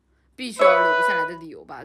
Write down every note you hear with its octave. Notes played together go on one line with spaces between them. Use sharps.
B4 C#5 E5